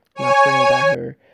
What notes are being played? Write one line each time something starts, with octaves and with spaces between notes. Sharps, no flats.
C#5 G#5